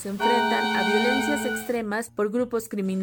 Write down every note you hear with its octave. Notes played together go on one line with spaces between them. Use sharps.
A3 G#4 E5 F#5 G5 A#5 F#6